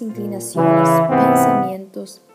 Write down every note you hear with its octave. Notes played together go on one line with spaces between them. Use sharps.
A#2
C#3 E3
G#2 C3 E3 B3 C4